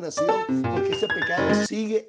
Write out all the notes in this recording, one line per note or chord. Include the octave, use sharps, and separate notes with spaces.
D5
A4
C3
A#2
G4
F7
G#6
A6
F#1
G#3